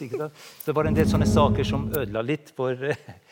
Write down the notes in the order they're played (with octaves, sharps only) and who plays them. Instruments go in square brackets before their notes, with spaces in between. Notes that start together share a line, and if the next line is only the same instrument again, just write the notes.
[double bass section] A#1 F2 G#2 G#3 A3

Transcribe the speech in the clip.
Så det var en del sånne saker som ødela litt for,